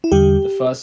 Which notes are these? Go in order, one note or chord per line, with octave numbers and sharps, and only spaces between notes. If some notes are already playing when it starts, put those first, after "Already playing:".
E4
E2 D3 G3 G4